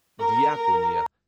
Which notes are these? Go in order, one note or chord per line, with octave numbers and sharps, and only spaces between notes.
A#4 A#5